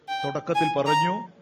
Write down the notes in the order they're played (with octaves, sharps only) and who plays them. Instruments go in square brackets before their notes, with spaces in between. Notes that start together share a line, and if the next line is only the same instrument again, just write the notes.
[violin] G5
G#5
A#5